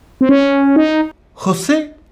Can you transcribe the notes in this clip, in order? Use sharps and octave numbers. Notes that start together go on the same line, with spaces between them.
C4
C#4
D#4